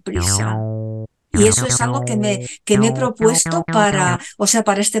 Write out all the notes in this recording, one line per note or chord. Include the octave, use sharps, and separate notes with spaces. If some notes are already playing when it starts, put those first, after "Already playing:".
F2
G2
A2
F2
A2
G2
B2
B2
B2
C3
E3
E3
E3
D3
B2